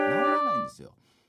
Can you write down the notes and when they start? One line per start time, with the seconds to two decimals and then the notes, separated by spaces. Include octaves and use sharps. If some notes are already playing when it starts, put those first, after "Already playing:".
Already playing: D4 G4 C#5 G5
0.21 D5